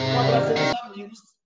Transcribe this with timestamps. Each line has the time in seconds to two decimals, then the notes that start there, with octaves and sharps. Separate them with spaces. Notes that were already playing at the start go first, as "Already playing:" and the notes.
Already playing: G#2 C3
0.15 G3
0.25 F3
0.36 D#3
0.46 D3
0.56 C3 D#3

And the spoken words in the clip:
Um abraço aos amigos